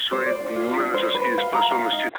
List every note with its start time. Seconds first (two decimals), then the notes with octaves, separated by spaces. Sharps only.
0.13 C5
0.26 D5
0.56 F4
0.79 D4
0.94 C5
1.15 B4
1.38 F5
1.55 A#5
1.71 F5
1.92 D#4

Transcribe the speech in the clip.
свои менеджерские способности